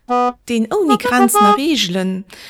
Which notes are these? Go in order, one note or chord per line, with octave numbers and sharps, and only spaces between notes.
B3
G#4
B4
G4
G#4